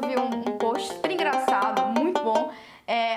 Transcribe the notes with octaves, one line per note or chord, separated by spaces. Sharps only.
D4
C4
A#3
G#3
G#3
G3
F3
D#3
G3
C4
C4
C4
C4
D#4
D4
D#4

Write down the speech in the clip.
vi um, um post super engraçado, muito bom. É,